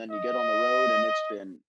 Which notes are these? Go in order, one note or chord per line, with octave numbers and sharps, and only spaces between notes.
D#5